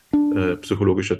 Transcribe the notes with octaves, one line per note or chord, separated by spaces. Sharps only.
D4